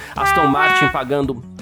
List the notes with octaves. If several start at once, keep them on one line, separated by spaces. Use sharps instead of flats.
G4
F#4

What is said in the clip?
Aston Martin pagando